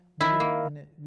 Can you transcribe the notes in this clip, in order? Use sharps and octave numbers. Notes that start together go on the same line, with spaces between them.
D#3 E4
A#3